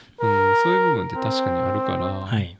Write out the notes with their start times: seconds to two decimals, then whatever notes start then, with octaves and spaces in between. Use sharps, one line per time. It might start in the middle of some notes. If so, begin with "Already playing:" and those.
0.21 A#4
1.16 C4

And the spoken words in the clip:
うん、そういう部分って確かにあるから、はい。